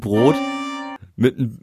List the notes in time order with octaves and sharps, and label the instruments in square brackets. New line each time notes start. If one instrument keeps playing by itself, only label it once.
[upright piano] C4 C#4 A#5 [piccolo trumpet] D5